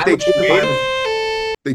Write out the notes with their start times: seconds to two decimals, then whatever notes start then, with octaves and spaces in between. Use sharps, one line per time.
0.21 D5
0.63 C5
1.05 A4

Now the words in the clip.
I they trade? They